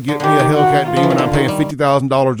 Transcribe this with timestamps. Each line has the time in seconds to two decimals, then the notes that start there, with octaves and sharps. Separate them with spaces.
0.08 D3
0.20 D3 D#3 G4
0.40 D#3
0.55 F#4
0.86 F4
0.96 F3
1.03 E3
1.10 D#3
1.18 D3
1.33 D#3
1.48 G3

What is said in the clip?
get me a Hellcat Demon. I'm paying $50,000